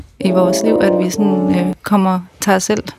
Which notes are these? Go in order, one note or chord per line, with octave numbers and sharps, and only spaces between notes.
C#3 E3 G3 A3 C#5
G2 D#3 D#4 F4 C5 D5
D3 G#3 C#4 A4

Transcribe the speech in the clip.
i vores liv, at vi sådan øh, kommer, tager os selv